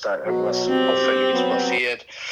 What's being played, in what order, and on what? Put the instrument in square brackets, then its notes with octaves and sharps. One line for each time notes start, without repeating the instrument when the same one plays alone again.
[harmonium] B2 F#3
[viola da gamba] C4 [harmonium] G4
[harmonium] F#3 B3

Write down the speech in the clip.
da irgendwas Auffälliges passiert.